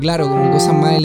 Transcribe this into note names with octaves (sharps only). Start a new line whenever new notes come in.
G4
F3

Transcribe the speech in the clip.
claro, como cosas más del